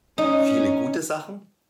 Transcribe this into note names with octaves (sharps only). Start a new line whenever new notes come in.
C#4 D#4